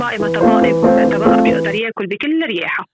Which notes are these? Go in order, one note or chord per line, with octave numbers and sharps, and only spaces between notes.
E3
A3 C4 F4 C5
E3
A3 C4 F4 C5
E3
A3 C4 F4 C5
E3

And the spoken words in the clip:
باقي ما تبقى تبقى بيقدر ياكل بكل رياحة.